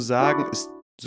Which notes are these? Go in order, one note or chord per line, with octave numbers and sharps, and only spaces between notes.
D4 E4 F#4 D5 B5